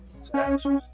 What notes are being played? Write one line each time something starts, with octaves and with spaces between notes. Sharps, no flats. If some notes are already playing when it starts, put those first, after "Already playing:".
C#4
C#4